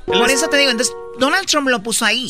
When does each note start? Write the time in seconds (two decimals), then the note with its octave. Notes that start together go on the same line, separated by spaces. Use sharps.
0.08 F#4 A#4